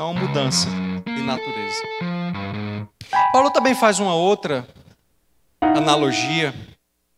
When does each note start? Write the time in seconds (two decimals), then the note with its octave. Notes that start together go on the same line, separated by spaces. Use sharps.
0.16 C#2
0.52 F2
0.66 F#2
1.07 A#3
1.37 A4
1.85 A4
2.01 F3
2.34 G2
2.53 G#2
3.13 G5 G#5 B5
5.62 D#4 E4 F5 F#5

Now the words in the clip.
uma mudança de natureza. Paulo também faz uma outra analogia,